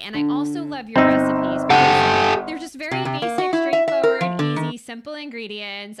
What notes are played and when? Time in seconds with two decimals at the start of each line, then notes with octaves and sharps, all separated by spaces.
0.14 D3
0.96 G1 C4 D#4 E6
1.70 G4 A4 F#5
2.91 C3
3.05 C3
3.22 A#3
3.38 F#4
3.53 E4
3.73 E5
3.88 E5
4.04 A#4
4.21 F3
4.39 D3
4.56 D#3